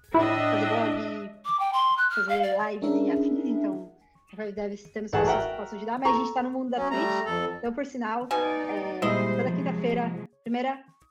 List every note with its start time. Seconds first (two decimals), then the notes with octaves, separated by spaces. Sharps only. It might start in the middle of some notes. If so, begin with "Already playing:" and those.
0.14 A2 D4 E4 D#5 E5
1.45 D6
1.59 G5
1.73 C6
1.97 F#6
2.10 F6
2.29 F5
2.43 D5
2.82 C#4 D4 E4 G#4 A#4 E5
5.13 A1 A3 G#4 F#5 A5
5.26 F#4 A#4 E5 F#5 G5
6.05 A4 A#5 C#6
6.77 F#3 C#4
6.91 G3 A3 A#5
7.26 F2 A4
8.31 B2 D#4 D5 G#5
9.02 A#2 G3 G#3 E4 C5 D#5
9.46 C3 F3 F#3 G#3